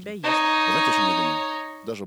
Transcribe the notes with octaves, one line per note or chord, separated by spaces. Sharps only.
D#4 C#5